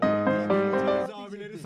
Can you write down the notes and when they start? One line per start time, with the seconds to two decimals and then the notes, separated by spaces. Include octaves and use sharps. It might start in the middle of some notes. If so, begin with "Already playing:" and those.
0.02 G#2 D#5
0.27 G#2 C5
0.50 G3 D5
0.73 C4
0.87 D5